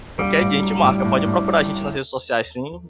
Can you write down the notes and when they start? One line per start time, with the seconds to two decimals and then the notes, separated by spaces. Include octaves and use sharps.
0.19 A#1 G3
0.41 A2
0.62 F#3
0.83 A2
1.04 A2
1.26 A2